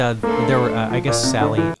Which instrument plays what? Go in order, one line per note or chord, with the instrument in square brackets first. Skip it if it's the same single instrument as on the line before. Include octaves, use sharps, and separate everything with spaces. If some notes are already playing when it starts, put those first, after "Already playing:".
[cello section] A3 D4 A4 C5 [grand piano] A#3
[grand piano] F3
A#2
C3
D3
E3